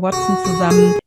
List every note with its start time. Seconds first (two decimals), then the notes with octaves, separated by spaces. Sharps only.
0.12 F#4
0.45 F#4
0.70 G#4